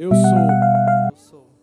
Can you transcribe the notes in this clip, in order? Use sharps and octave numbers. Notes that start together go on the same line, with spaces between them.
B2 G3 E5
F#5
F5
F#5
F5
F5
F5